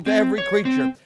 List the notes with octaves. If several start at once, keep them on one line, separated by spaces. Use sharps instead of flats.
C4
C#5
C4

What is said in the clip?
to every creature.